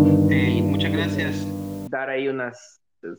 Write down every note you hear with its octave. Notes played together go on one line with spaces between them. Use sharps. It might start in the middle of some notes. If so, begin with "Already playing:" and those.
Already playing: G1 G2 D#3